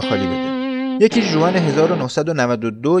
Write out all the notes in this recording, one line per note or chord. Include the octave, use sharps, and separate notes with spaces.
C4
A#2 D3 G#3 A#3 F4 F#4